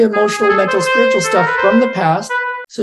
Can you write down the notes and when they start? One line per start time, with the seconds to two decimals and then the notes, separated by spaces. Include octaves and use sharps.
0.13 G#4
0.31 G#4
0.43 G#4
0.49 A4
0.68 C5
0.86 C5
1.24 A4
1.35 A#4
1.47 B4
1.57 C5
2.30 B4